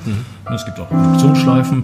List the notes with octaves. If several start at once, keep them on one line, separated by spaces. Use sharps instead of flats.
E5 F5 D6
E3 C4 D4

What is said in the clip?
Mhm. Es gibt auch Induktionsschleifen.